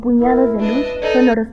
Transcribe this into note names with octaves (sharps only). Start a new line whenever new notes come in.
E4 A#4
D4 B4 D#5
D#4 A4 D5 D#5 F#7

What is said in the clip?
puñados de luz sonoros